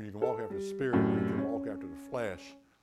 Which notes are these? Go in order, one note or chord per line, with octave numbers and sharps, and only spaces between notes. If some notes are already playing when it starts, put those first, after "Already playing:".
A4
G3
C2 F#2 A2 C3
C#4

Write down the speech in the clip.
You can walk after the Spirit or you can walk after the flesh.